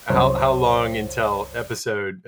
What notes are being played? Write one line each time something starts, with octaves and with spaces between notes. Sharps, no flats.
C2 F#2 C5 C#5